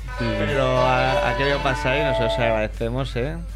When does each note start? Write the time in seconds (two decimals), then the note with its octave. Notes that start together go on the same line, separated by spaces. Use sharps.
0.08 B3
0.17 C3 C4 D5
0.47 D3 D4
0.76 E3 E4
0.96 E4
1.05 F#3 F#4
1.34 E4
1.42 F#4
1.49 E3 E4
1.63 D3 D4
1.93 E5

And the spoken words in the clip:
Sí, sí. Pero ha, ha querido pasar y nosotros agradecemos, ¿eh?